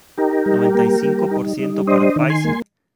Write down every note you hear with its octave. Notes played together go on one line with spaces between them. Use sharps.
D#4 G4 A#4
G3
A#3
G3
D#4
G3
D4 C5 D#5
D#3
G#5 C6
A#3